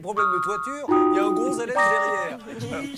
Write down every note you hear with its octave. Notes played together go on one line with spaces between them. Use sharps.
C#6 D#6 F6
D#4 F4 F#4 G5 D#6
D5 G5 A#5 D6 D#6 A#6